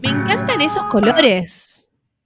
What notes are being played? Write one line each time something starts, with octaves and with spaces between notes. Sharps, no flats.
A2 C#3 F#3 G3
G#4
B3 D4 E5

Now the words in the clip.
Me de- encantan esos colores.